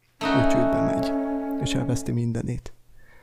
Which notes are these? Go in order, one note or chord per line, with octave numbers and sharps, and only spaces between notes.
A3 C#4 D#4 F#4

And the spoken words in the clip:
ő csődbe megy, és elveszti mindenét.